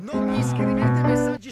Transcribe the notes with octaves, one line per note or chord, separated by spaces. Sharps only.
G#3 C4
B2
G#3 C4
B2
B3 D4